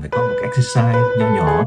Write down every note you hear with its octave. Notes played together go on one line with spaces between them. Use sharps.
B4
B4
A4
G#4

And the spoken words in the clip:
phải có một cái exercise nho nhỏ